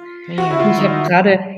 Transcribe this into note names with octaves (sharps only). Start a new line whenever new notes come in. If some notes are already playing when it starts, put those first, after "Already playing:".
Already playing: F4
F#4
E4
F4
D#4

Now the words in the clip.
Hm. Ja, ich genau. habe gerade